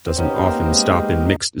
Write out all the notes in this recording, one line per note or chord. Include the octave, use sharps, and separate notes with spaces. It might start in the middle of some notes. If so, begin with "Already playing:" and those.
C4
B3 C#4 D#4 G4 A#4
A#3 C4
G#3